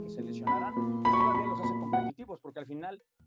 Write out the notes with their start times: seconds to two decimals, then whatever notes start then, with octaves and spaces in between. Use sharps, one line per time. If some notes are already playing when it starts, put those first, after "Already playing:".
Already playing: E3 G#3
0.18 A#2
0.47 B3 B5
0.77 A#2
1.05 A#2 B5
1.13 C#6
1.20 B5
1.34 A#2 B5
1.63 A#2 B5
1.92 A#2 F#5